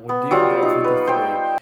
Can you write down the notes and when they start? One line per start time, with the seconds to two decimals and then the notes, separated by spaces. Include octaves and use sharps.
0.09 B3
0.31 F#3 G3 F4
0.62 D#4
0.84 B4
1.07 C5 G5